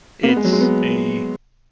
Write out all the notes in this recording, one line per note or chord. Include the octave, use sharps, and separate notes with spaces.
A#3
B3
G#3
F#3
G#3
B3